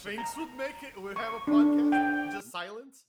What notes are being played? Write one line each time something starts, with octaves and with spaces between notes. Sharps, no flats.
A#5
C#6
D4
G5